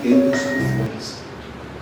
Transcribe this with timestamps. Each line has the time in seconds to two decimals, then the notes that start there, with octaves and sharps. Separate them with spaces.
0.11 C#5
0.33 A#6
0.59 C2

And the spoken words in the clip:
que Él pensó fueras.